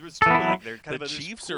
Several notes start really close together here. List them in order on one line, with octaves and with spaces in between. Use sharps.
A4 E3 B3 E4 F#3